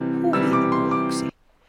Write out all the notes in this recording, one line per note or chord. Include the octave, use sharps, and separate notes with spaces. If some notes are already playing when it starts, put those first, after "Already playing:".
Already playing: C3 E3 G3
C3 E3 G3 E6
D6
C6
D6